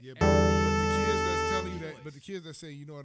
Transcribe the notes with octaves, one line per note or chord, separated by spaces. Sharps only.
E2 D3 G3 A4